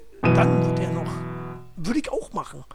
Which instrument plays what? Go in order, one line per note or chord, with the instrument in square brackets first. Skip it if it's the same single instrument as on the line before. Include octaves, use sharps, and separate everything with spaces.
[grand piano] F#2 B2 E3 D#7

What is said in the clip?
dann wird er noch. Würde ich auch machen.